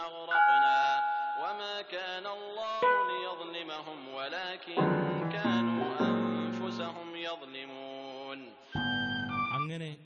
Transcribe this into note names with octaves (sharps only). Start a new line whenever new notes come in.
G#5 F6 F#6
B4
F#2 D3 D#3 F3 G#3 B3
E3
A#2
C3 F#4
A#2 F#3 G#3 C4
G1 A2 B3 G6
D6